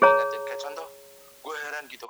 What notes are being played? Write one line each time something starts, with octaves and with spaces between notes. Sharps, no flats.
G#4 C#5 A#5